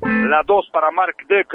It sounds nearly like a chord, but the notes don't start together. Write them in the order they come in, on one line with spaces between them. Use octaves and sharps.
A4 C4 A3 B4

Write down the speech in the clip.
La 2 para Mark Duck.